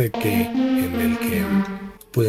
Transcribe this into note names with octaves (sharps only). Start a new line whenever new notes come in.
A#3
C4
A#3
G3